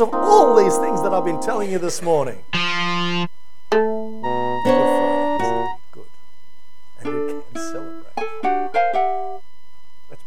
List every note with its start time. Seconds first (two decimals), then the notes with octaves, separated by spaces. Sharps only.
0.12 A#3 C4 D#4 F4
2.54 F3
3.72 A3
4.23 B2 A#5
4.65 B3 D4 C5 C#5
5.39 A#2 F#4
7.05 D4 A4
7.55 E4
8.17 A4 G#5
8.43 D4 F#4 G4 F#5
8.74 A#4 C5 F5 G#5
8.93 G4 E5 F#5